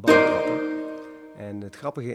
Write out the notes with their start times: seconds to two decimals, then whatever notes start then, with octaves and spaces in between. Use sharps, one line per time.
0.08 D#4 A#4 C5 D5